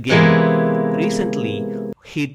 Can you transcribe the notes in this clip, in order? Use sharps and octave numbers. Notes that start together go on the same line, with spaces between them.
C3 E3 G#3 A#3 B3